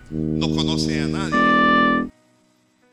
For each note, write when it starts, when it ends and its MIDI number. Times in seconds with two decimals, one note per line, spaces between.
0.11 1.35 39
1.33 2.02 28
1.33 2.00 74